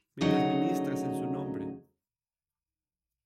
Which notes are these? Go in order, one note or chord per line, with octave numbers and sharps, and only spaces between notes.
D2 C#3 F#3 D#4 F#5